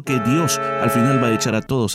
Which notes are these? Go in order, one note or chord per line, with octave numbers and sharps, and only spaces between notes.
C#3 A3 C#4 A4